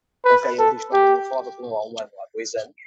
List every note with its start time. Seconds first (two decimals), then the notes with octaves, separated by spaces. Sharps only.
0.25 B4
0.59 A4
0.93 G4